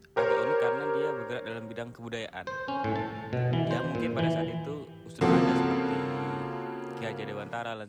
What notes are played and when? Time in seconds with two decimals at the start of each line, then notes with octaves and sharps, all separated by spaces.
0.16 G4 A#4 C5 C#5
2.47 C5
2.68 C#4
2.84 A2
2.96 A5
3.33 B2
3.53 E3
3.71 C5
3.95 A#2
4.19 E3
5.21 C#3 F3 A#3 C4 F#4 A4